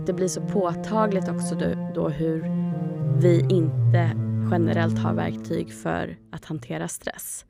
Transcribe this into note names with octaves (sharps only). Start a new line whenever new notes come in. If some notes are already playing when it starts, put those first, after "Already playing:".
Already playing: D#3
F3
F3
D#3
C3
A#2
A2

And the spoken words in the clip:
det blir så påtagligt också då, då hur vi inte generellt har verktyg för att hantera stress.